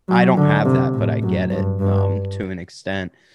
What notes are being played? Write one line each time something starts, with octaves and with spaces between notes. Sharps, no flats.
F#3
D3
C3
A2
F#2
G2
G2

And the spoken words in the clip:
I don't have that, but I get it um to an extent.